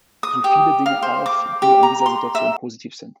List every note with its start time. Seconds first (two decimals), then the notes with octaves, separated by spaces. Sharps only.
0.23 D#6
0.44 G4
0.86 F5
1.02 C5
1.26 D6
1.62 G4
1.83 A#5
2.06 C6
2.35 E5